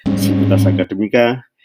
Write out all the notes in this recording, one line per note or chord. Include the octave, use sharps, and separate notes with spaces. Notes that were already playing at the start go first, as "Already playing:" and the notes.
G#2 G3 C4 C#4